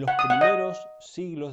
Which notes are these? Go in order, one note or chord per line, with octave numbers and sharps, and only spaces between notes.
F#5
D#6
F#5
D#5